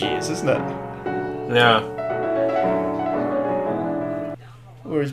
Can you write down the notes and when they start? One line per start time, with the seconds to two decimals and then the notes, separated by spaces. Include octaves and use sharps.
0.02 E2 B2 A3 F#4 F#5
0.54 C#2 C#3 F#3
1.06 D2 C#3 F#3 A3 F#4 F#5
1.58 D2 C#3 F#3 A3
1.98 E5
2.10 B1 B2 A3 F#4 F#5
2.23 E4 E5
2.35 C#4 C#5
2.49 E4 E5
2.56 F#5
2.61 F#2 D3 F#3 A3 E4 E5
2.99 F#5
3.06 E5
3.13 B1 B2 G#3 B3 D4 D5
3.31 C#4 C#5
3.45 G#4
3.48 F#3 F#4
3.66 A1 G#2 E3 G#3 B3 E4
3.84 D4
4.01 E4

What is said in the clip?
years, isn't it? Yeah. Whereas